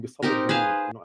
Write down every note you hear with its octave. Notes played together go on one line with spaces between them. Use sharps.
C4 D#4 G4 A#4
G#4 B4 C5 F5